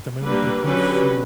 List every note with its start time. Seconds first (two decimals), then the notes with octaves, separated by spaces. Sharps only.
0.23 D3 G3 A#3 G4 B4
0.63 D3 F#3 C#4 G4 B4